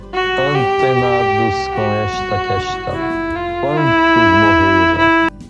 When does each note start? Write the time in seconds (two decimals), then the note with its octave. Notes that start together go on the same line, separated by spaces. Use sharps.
0.14 F#4
0.55 G4
1.74 F#4
2.95 E4
3.36 F4
3.77 E4
4.98 E4